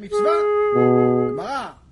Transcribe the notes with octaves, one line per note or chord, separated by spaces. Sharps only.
G#4
B2